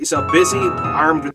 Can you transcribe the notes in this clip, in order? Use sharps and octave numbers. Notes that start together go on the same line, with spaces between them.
F#1 E6
C#6
D#6
E2 B2
E6
E6
D#2 D#6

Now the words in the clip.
yourself busy, armed with